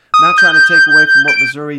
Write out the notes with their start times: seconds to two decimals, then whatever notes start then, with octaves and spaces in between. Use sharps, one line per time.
0.14 D#6
0.38 G6
1.28 D7